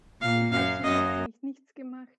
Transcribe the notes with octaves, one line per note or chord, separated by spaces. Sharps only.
A#2 F5
F#2 F5
F#2 D#5